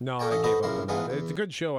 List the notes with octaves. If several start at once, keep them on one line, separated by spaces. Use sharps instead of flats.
A4 A#4 C#5 G5 A5
A1 C#4 A4 D#5 E5
D#4 F#4 A4 B4 C5 D#5
A#1 F#2 C#3 E4 A#4 C6
E3 F3 B3 D#4 F4 G#4
E2